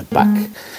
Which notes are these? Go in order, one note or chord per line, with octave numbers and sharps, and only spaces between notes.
A#3
G#3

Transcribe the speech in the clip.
A PAC